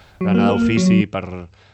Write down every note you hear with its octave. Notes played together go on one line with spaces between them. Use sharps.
F#3
A#3
A#3
F#3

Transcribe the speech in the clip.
l'anada d'ofici per,